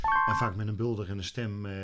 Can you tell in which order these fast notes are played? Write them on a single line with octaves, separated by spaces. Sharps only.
A5 C#6 G6 C6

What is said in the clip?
En vaak met een bulder en een stem